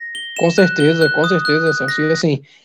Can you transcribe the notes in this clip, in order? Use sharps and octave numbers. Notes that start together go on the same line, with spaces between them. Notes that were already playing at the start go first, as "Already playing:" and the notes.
Already playing: A#6
G7
E7
F#6
G7
F#6
D#6
F#6
F#6
A#6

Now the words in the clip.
Com certeza, com certeza, Celso. E assim,